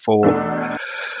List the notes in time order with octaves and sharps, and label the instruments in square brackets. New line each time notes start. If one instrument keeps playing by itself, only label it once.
[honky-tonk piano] E2 B2 A3 D4 E6